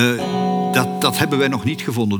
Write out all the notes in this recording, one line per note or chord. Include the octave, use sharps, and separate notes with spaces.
C#3 F#3 B3 F#4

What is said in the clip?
dat, dat hebben wij nog niet gevonden.